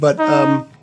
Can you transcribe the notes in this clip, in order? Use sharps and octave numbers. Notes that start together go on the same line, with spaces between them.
D#4